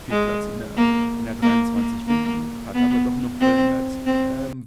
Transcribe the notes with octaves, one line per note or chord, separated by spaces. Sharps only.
G#3
A#3
A#3
A#3
A#3
B3
C4
C4